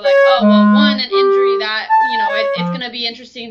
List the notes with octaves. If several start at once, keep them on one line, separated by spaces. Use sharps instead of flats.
C#5
G#3
G4
A5
C#5
F3